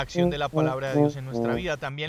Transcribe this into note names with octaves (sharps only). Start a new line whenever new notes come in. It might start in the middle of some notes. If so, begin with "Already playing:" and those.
F3
D#3
D3
A#2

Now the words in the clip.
acción de la palabra de Dios en nuestra vida, también